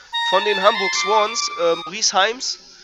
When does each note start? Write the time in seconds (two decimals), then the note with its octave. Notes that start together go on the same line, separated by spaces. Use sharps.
0.13 A#5
0.33 A5
0.47 A5
0.61 A#5
0.75 C6
0.95 D6
1.58 D#6